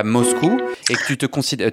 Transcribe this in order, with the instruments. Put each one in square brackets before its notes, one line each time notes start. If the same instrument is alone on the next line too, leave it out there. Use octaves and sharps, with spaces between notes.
[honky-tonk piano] B3 F#4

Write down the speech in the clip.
à Moscou et que tu te considères.